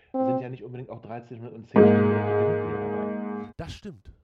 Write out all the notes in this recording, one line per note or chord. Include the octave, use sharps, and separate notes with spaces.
C4
G#2 G#3 A#3